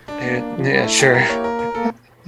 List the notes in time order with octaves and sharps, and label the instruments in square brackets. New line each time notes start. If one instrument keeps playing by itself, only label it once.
[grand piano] D4
[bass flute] A#3
F3
G3
[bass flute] A3 [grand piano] E4
[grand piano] G4
[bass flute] G3 [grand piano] A#4
[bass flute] A#3 [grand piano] C#5
[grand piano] A#4
A#4
[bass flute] A#3 [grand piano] A4